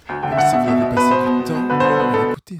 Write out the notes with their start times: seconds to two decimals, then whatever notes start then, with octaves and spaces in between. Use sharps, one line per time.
0.09 D2
0.23 D3 G5
0.32 E5
0.37 D3 F#5
0.53 B2 E5
0.67 B2 E5
0.82 B2
0.96 B2 B4
1.11 B2 C5
1.26 B2
1.40 B2
1.55 B2
1.70 D3 B4
1.80 D3 C5
1.90 A4
1.99 B2 B4
2.14 B2 A4